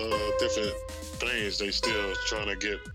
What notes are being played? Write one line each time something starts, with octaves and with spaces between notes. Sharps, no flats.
C5
B4